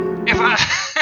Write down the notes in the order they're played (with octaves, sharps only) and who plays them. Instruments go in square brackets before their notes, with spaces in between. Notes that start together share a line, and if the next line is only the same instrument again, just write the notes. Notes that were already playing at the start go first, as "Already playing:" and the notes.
Already playing: [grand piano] C#2 C#3 F3 A3 [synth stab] F#4
[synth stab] F#4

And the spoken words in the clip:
Epá.